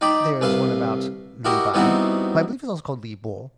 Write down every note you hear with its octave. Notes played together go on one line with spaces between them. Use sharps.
D#4 D5 G5 B5
C2 B4 E5 F5
E4 F#4 G4 A#4 D#5
G3 B3 C4 D#4 E4 F#4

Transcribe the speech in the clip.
there's one about Li Bai, who I believe is also called Li Bo.